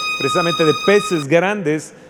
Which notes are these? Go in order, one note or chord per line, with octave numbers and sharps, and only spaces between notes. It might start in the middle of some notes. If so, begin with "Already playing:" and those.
Already playing: D#6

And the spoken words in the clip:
precisamente de peces grandes.